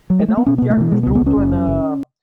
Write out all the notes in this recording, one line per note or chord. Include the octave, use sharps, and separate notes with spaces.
F#3
G#3
A3
B3
B2 C#4
B2 B3
A3
B2 E3
B2 G#3
B3
C#2
B3
C#2 C#4
F#1
F#2
F#1